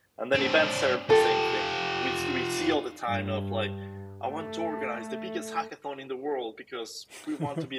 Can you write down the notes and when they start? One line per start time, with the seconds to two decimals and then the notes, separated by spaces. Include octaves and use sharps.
0.35 C4 D4
1.10 F4 G4 A4
3.07 G2
4.25 A3